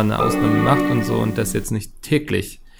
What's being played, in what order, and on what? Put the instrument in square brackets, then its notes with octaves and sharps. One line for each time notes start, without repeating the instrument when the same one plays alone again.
[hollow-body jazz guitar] B1 [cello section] D4 F#4 [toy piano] A4 A#4 G5